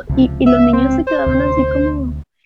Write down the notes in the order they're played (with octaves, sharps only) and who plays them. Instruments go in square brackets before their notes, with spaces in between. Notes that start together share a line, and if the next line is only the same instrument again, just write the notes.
[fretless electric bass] C#2 C3 F3
[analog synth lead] E5
C4
C5
[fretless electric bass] D2 C3